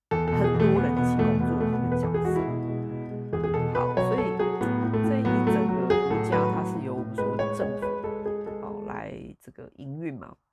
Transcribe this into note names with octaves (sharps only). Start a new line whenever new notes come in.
E2 A4
B2 A4
G#4
E2 A3
E2 B3
B2 B3
E2 A3
B2 B3
B2 A3
B3
E2
B4
E2 A4
G#4
G#3 F#4
E4
B2
G#3
B2
G#3
E2 G#4
G#4
B2 A4
B2 B4
F#3 C#5
F#3 A4
F#3 G#4
A2 B3
A2
A3
A2
F#3 B3
F#3 A3
F#3
F#3 G#4
A2 A4
F#3 B4
A2
A2
A2
G#3 B4
G#3 C#5
G#3 C#5
G#3 B4
G#3 A4
G#3 G#4
G#3 A4
G#3